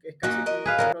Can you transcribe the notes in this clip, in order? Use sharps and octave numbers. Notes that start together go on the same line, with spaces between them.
A#3 C#4 D#4 F#4
A#4 D#5
G#4 B4 F5
D3 F#3 B3 A#4